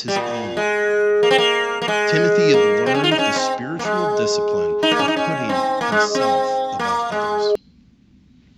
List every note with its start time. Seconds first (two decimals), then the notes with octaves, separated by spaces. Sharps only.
0.08 G3
0.16 A#2
0.57 G#3
1.23 A#3
1.31 C4
1.38 A#3
1.82 A#3
1.88 G#3
2.54 A#3
2.86 C4
2.94 C#4
3.04 F4
3.11 D#4
3.19 C#4
3.36 C4
3.79 A#3
3.85 G#3
4.83 D#4
4.91 A#3
4.99 C#4
5.08 D#4
5.16 C#4
5.49 C4
5.81 A#3
5.92 G#3
6.15 C4
6.79 A#3
7.12 G#3